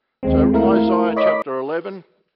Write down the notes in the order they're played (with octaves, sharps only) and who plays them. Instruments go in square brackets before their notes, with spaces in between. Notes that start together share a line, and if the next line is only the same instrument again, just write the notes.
[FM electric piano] D#2 G#3 C4
A3 E4 A#4 F5
C#5 D#5 B5 D6 B6